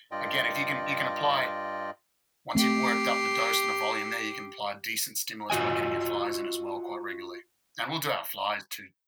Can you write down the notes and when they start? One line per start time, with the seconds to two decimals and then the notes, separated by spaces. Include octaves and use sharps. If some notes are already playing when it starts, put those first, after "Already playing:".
0.12 G2 F4 D5 D#5 G5
2.55 A3 C4 G4 C7
5.50 F4 F#4 D#5 G#5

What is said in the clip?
again, if you can you can apply once you've worked up the dose and the volume there, you can apply a decent stimulus by getting your flies in as well quite regularly. And we'll do our flies to